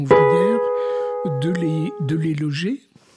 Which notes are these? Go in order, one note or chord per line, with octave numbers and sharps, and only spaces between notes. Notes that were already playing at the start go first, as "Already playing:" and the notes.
G#4 B4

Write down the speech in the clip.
ouvrière, de les, de les loger